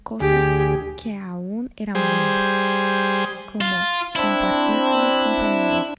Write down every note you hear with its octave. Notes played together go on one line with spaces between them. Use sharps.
D2 G4 G#4
G3 G#4 C5
F4
C4 D4 E4